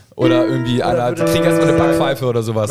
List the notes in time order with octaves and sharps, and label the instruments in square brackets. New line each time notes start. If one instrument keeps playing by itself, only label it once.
[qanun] E4 A#4
[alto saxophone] E3 [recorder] D5